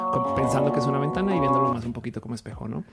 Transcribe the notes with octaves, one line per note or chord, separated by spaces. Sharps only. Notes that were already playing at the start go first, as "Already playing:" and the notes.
Already playing: F#3 A#3
C#3
B2
A#2
B2
C#3
C#3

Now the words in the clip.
pensando que es una ventana y viéndolo más un poquito como espejo, ¿no?